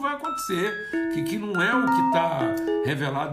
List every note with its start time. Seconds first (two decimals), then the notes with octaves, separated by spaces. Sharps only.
0.25 E6
0.66 G#6
0.93 E4
1.55 F6
1.73 C4
1.87 A#5
2.12 E5
2.41 E4
2.67 G#4